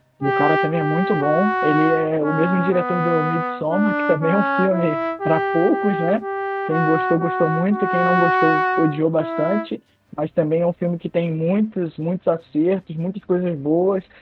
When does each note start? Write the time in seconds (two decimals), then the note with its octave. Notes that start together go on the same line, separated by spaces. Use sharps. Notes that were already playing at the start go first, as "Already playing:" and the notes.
0.22 G4
0.73 G4
1.22 F#4
2.22 C#4
2.71 B3
3.70 D4
4.21 C#4
4.71 E4
5.20 G4
5.70 G4
6.20 G4
6.69 F#4
7.20 F#4
7.69 F#4
9.18 E4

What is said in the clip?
E o cara também é muito bom. Ele é o mesmo diretor do Midsommar, que também é um filme para poucos, né? Quem gostou, gostou muito. Quem não gostou, odiou bastante. Mas também é um filme que tem muitos, muitos acertos, muitas coisas boas.